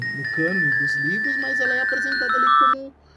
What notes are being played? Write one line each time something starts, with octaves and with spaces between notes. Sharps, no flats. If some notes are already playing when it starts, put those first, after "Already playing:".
A#6
A6
A6
G#6
G#6
A6
A#6
A6
G6
F#6
F#6
E6
D6